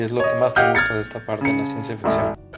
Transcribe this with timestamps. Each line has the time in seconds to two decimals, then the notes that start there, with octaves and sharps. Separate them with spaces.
0.20 C#5 D#5
0.56 G4 D#5 F5 F#5 F6 G6
0.75 F6 G#6 A6 C#7
1.41 C#3 C#7
2.04 E1 A2 E4